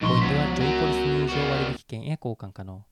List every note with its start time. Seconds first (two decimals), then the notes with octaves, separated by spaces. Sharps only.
0.02 A#1 G#2 D#4 C6 C#6
0.22 C#2 F3 F#3 B3 B6
0.60 F#4 A#4
1.29 A#3 F#4